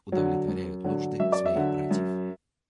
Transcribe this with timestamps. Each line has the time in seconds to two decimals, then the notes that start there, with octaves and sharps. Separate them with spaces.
0.12 D3 F#3
0.48 F#2
0.84 D3 F#3
1.20 F#2 E5
1.32 D5
1.46 E5
1.55 D3 F#3
1.91 F#2